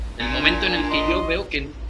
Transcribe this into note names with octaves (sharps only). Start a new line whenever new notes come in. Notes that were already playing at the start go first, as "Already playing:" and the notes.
A#2 D4 G#5
D#5 C6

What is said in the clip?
El momento en el que yo veo que